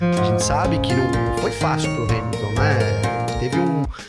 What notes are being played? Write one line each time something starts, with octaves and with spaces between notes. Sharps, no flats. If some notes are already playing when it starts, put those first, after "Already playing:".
Already playing: F3
G#2
G#2
C#3
F4
A#2
A#4
D#3
C#5
A#2
A#4
G#2
A#4
A#2
A#4
C#3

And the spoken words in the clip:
a gente sabe que não, não foi fácil pro Hamilton, né? Ele teve um,